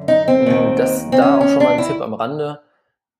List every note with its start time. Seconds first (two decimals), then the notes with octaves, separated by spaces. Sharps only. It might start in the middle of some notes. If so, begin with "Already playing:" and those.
Already playing: F#2 D3
0.08 D#4
0.28 C4
0.46 D#2 D#3
1.12 C4
1.22 C#4
1.41 C#4
1.60 D4
1.78 E4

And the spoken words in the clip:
Hm, das da auch schon mal ein Tipp am Rande